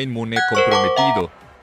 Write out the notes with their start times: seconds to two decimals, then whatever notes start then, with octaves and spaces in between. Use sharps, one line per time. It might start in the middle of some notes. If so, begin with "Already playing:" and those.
0.36 F#5 F#6 G#6
0.55 A#4 C5 C#6
0.72 F#5 A5 D6
0.96 E5 F#5 A#5